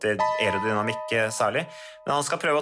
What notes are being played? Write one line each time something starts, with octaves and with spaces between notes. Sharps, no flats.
D#5 A5 B5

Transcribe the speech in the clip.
til aerodynamikk eh, særlig. Men han skal prøve